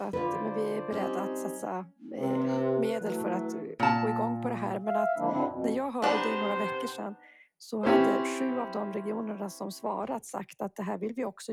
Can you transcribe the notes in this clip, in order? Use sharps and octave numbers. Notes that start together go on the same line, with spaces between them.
D3 F4 B4 C5 D5
G3 C4 C#4 D#4
C3 B4
E3 F#3 A3
A#2 A5
E5 F5
D3 F3 G#3 A#3 D4 E4
G#2 B2 D3 C4 D4 E4
F2 B2
C3 B3 D4 D#4 C5
C4 C#4 E4 G4 B4 C5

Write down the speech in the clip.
att men vi är beredda att satsa eh, medel för att gå igång på det här. Men att när jag hörde det några veckor sedan så hade sju av de regionerna som svarat sagt att det här vill vi också